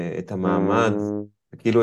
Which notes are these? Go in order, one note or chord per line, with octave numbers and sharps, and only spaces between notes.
G2
G#2